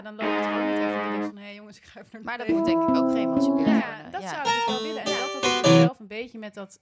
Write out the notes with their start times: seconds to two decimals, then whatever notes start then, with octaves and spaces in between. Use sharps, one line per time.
0.22 G#2 D#4
2.49 E4
2.68 E4
2.88 C4
3.37 C#4
3.67 A3
4.45 A#4 A5 A#5
4.68 A3
5.06 G4 D5
5.43 B3 F#4 G4 B4 C5
5.64 C3 E3 F#3 B4 D5